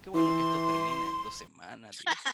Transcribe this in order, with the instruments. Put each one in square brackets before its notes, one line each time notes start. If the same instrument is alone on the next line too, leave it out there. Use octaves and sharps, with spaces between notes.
[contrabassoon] E3 [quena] C6